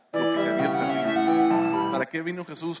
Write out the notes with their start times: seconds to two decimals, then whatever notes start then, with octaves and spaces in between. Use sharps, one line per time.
0.13 E3 D5
0.36 G3 E5
0.59 C#3 G5
0.74 F#5
0.82 C#4
0.89 E5
1.05 A2 E5
1.16 F#5
1.27 E3 G5
1.39 F#5
1.50 B1 A5
1.73 G3 B5